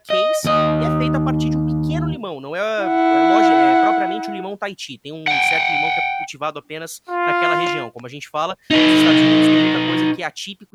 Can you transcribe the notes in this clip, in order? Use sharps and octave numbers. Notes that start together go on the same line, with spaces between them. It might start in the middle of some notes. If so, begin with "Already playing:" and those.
D#5
D#2 D#5
E4 F#5
F#5 G5
F4
D#4 B4